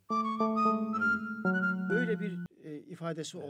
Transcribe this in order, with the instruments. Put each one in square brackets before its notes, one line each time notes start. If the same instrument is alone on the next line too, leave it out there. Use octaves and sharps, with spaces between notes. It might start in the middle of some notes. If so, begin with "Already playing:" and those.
[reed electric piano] A3 [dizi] D6
[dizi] C#6
[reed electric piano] A3 [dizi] D6
[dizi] D#6
[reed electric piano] A3
G#3
[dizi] E6
F6
[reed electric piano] F#3 [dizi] F6
[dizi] F#6
F6
[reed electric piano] F3 [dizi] F#6